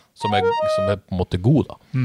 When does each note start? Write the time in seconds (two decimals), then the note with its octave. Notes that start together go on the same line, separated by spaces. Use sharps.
0.23 A#5
0.32 F#5
0.41 A#4
0.50 A#5
0.59 D#5